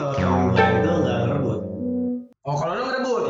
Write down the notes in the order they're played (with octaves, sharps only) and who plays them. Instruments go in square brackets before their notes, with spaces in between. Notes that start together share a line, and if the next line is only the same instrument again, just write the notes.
[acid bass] F#2
[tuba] G#2 [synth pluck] A4 G5 A5
[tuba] B3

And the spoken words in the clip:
kalau temen gua yang itu nggak ngerebut. Oh kalau lu ngerebut.